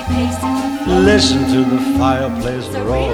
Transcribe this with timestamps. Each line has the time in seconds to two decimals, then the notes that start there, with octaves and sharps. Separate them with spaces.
0.10 B3
0.43 C4
0.59 C#4
0.75 D4
0.92 C#4
1.08 C4
1.19 C#4
1.25 C4
1.36 C#4
1.41 C4
1.57 C4
1.67 B3
1.74 C4
1.82 C#4
1.99 C#4
2.07 B3
2.23 A#3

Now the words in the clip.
be pacing the floor. Listen to the fireplace So roar.